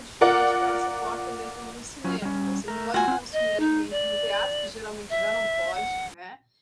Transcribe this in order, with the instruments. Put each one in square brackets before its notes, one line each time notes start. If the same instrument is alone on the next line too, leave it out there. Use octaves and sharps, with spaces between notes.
[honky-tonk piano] F4 A#4 D5 F#5
[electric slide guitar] F#3 C#4 F4
G3 C#4
A3 A#4
[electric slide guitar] A3 F4 F#4 [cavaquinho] F#5 G#5
[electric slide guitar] C4 D4 F4
[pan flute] D#5
D#4
D5
E5
F#5